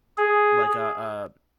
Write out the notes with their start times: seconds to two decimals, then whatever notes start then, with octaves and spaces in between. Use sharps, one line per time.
0.18 G#4